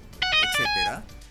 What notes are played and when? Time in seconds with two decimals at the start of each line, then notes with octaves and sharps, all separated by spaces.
0.23 F#5
0.33 D#5
0.44 F#5
0.55 D5
0.65 G#5